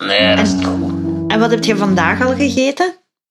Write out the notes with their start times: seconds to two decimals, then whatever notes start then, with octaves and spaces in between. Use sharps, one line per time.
0.18 F#2
0.47 F#2
0.75 E3
1.03 E3
1.31 E3
1.60 C#4
1.88 F#2
2.17 A#3